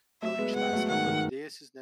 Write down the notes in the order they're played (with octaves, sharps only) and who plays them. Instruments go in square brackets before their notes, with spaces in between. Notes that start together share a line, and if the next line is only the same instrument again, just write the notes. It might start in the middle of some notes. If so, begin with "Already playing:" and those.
[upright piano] F#3 A3 [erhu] E5
[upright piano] G#3 B3
[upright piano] G#3 B3 [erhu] F#5
[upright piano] F#3 A3
[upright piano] D#3 [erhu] F#5
[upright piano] D#3